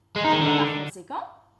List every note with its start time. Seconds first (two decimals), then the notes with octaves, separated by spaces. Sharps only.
0.16 G#3
0.24 D#4
0.33 D#3
0.42 D3